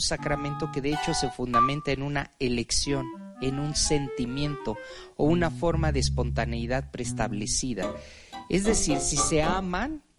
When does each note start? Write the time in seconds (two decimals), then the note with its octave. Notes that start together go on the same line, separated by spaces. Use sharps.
0.17 A#2 D3 G#5 D#6
0.92 G4 F#5 A5 B5
1.54 D6
2.86 E4
3.13 G3
3.35 B3
3.50 C4
3.71 A3
3.86 G#5
4.06 A4
4.28 A#4
4.44 G4
4.60 D#4
4.75 C5
4.90 F#4
5.25 B2
5.71 C#2
7.05 B2
7.83 D2 D#4 D5 D#5 B5 D6
8.33 G5 B5
8.65 G2 D3 G3 D#4 E5
8.89 C#3 C4 F4 G#4
9.17 C#3 D4 G4 A4 D6 D#6
9.43 F#2 A3 C#4 D4 F#4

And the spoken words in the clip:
sacramento que de hecho se fundamenta en una elección, en un sentimiento o una forma de espontaneidad preestablecida. Es decir, si se aman